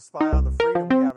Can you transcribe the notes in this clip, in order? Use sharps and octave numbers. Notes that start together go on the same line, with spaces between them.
D#4
C2
A#4
F3
C4